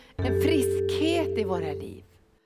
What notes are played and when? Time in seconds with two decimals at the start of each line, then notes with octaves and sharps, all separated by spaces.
0.19 F#2 G4 A4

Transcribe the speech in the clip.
en friskhet i våra liv.